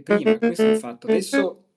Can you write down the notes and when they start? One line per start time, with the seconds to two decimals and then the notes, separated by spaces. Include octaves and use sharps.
0.10 G#3
0.26 A3
0.43 A#3
0.59 A3
1.08 A3
1.33 C#4